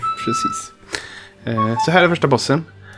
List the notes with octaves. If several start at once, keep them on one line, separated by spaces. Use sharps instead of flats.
E6
C#6
A5
F#5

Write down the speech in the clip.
precis. Eh, så här är första bossen.